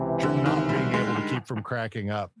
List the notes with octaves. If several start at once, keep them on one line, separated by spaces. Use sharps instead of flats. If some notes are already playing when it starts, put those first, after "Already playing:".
Already playing: C#2 C3 E3
D3
D#3
G3
G#3